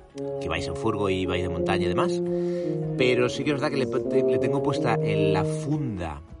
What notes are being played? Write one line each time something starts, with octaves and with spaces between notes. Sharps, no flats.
C#3
C#3
C#3
F3
F3
D#3
C#3
A#2
A#2
C3
C#3
D#3